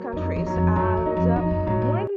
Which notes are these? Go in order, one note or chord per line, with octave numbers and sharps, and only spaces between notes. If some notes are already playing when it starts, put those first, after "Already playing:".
Already playing: F#3 A#3
F#2
F2 D#4
E2
F#3
F2
F#2 F#3
E2
D#4
F2
F2 D#4
F#2
G#2 F#3
A2